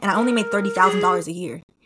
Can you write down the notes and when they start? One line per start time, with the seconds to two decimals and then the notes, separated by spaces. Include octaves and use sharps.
0.15 A#4
0.81 G#4